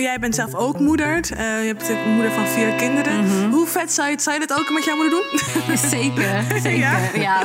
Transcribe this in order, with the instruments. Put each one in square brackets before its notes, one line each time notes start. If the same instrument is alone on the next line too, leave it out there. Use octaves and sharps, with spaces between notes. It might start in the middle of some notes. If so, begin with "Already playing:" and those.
[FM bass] D#1
D3
C3
C#3
F3
F2
C3
B1
C#2
[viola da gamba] C3 E4
[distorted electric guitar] C#5
B2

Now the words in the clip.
Jij bent zelf ook moeder. Eh, je hebt moeder van vier kinderen. Hoe vet zou je, zou je dit ook met jouw moeder doen? Zeker, zeker. Ja?